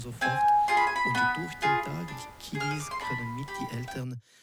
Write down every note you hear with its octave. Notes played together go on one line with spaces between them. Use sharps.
C4 G#5
F4 G#4 C6
B5
G#5
B5
B3 B5
F4 G#4
D4
G#4
F6
D#6
D6
C6
D4 B5
G4 B5
G5